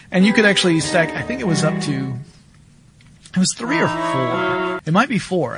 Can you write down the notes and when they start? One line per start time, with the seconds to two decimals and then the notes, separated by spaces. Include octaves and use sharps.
0.18 C4 G4 G#4 B4
0.81 D#2 D3 D#4 D#5
1.44 E3 G3 G#3 F#4
3.64 E3 D#4
3.93 E4 C#5
4.32 F#3 F5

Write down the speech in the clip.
And you could actually stack. I think it was up to. It was three or four. It might be four.